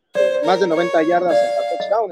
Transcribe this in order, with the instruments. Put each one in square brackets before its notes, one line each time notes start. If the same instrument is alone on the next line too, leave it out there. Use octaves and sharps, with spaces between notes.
[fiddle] C5 [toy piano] D5
[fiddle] A#4
C#5
[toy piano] D5 [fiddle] F5
[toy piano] D#5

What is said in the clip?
eh, más de 90 yardas hasta touchdown.